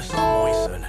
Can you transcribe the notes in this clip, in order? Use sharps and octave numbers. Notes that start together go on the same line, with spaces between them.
E4 A4 C5